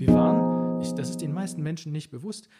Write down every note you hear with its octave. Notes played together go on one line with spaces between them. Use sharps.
F3 B3 D#4 G#4